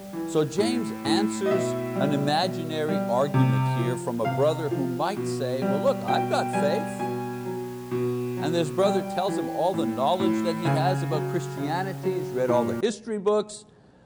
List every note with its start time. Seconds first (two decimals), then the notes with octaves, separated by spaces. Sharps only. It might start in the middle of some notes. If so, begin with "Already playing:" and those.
Already playing: G3
0.13 E3
0.58 A2
1.05 A2
1.46 D#5
1.51 B2 E5
1.96 G3
2.42 B2
2.88 G3
3.34 C3
3.79 F3
4.25 C3 F5
4.71 F3
5.17 B2
5.62 G3
6.08 B2 G5
6.53 G3 G#5
6.99 B2 G#5
7.45 F#3
7.91 B2
8.37 F#3
8.83 G3 G5
9.28 E3
9.74 A2
10.20 A2
10.65 C#3 G#5
11.11 F#3
11.57 C#3
12.03 F#3
12.48 A#2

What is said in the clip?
So James answers an imaginary argument here from a brother who might say, Well, look, I've got faith. And this brother tells him all the knowledge that he has about Christianity. He's read all the history books,